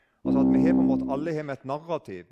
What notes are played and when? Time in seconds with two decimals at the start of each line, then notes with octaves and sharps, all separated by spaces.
0.25 C2